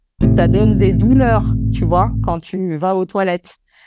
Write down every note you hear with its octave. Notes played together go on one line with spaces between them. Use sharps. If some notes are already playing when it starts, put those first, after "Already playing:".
G#1 A2 C3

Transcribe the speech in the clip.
Ça donne des douleurs, tu vois, quand tu vas aux toilettes.